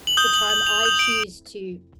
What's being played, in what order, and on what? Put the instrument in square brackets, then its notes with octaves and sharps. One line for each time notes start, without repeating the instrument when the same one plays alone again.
[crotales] F#7
D#6 G6 G7
F#7
F#7
F7
D#6 G6
D7